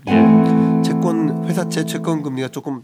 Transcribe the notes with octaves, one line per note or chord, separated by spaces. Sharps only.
E3 A3 C4 F#5 G#5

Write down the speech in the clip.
예. 채권 회사채 채권 금리가 조금